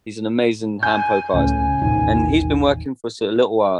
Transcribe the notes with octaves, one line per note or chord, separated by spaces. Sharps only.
G#5 G6
C#2 A2 C#4 G#5
D#1 A1 C3 D#3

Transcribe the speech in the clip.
He's an amazing hand poke artist, and he's been working for us a little while.